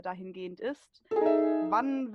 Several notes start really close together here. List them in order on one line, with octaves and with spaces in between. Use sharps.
A4 G#4 D#4 E5